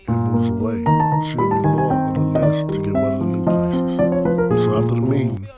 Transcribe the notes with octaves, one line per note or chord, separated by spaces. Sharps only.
A#2
A#3
A#3
D#3 A#5
A5
D#3 A#5
G3 B5
A5
D#3 G#5
G#5
C4 G5
D#3
D#5
D#3 D5
G3
C4 E5
F3
F3 D#5
C4
F3 D5
C#5
F3 B4
A#4
A#2 G#4
A#2
C3